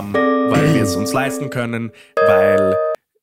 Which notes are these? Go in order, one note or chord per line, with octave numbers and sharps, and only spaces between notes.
C4 G#4 A4 D5 D6 A#6
A#4 C#5 D#5 D#6 G#6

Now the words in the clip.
ähm, weil wir es uns leisten können, weil